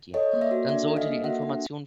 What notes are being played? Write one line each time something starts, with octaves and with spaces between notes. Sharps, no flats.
A4 C#5 D#5
A#3
D5 E5
F#4
D4 D5 E5
A4
D#5 F5
A#3
F#4 E5 F#5
D4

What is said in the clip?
dir? Dann sollte die Information